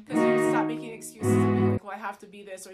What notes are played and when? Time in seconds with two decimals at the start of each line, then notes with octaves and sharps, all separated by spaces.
0.12 D#3 A#3 D#4 F#4
1.22 G#2 E3 G#3 B3 F#4